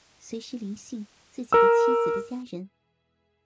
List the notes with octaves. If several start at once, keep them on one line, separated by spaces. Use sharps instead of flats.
A#4 E6